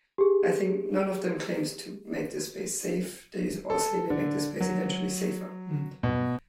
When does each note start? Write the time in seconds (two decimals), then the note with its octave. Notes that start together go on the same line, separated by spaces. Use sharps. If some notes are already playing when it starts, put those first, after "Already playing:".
0.18 G4 G#4
3.70 A4
4.10 D3
4.60 F#3
6.03 B2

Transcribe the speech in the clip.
I think none of them claims to make the space safe. They all say they make the space eventually safer. Mm-hmm.